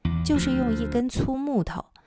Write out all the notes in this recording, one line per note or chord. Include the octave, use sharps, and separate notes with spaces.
E2
D2 F3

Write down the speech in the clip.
就是用一根粗木头